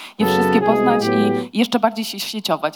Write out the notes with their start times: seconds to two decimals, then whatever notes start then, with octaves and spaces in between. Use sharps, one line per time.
0.20 F#2 C#3 F#3 B3 A4
0.60 C2 B2 G#3 G#4
1.01 A2 F#3 B3 G4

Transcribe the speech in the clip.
je wszystkie poznać i jeszcze bardziej się sieciować.